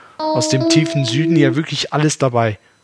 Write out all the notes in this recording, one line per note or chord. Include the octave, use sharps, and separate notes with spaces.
D#4
E4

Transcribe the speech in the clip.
aus dem tiefen Süden ja wirklich alles dabei.